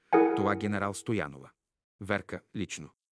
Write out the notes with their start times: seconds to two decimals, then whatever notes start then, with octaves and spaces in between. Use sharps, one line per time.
0.13 E4 G#4 A#4 F#5 G#5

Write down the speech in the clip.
Това генерал Стоянова. Верка лично.